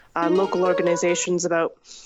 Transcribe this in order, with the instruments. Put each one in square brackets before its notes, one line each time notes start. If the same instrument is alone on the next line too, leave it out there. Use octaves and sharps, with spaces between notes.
[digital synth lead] D#4
G#4
A#4
C#5
B4
B4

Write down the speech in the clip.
uh, local organizations about